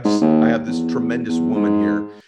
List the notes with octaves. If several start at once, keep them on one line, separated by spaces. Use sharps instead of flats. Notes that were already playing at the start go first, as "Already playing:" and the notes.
G#2
D#2
E2
E2
G#2